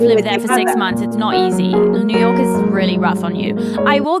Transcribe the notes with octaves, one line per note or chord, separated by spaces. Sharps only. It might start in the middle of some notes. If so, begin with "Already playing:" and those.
Already playing: A#2
A#3
A#3
A#3 F#4
A#3
A#2
A#3
A#3 F#4
F#3
A#3 G#4
A#3
F#3 A#4
A#3
G#2
F#3
G#2
F#3
G#2
A#3
G#2 C#5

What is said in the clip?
lived there for six months. It's not easy. New York is really rough on you. I will